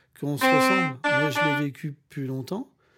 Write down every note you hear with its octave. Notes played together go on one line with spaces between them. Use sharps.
C4
D4
D4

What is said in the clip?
qu'on se ressemble. Moi, je l'ai vécu plus longtemps